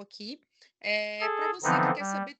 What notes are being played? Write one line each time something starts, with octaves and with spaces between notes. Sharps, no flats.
G#4 A4
D3 E3 F3 B3 C4 D#4
G3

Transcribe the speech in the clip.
aqui, é, para você que quer saber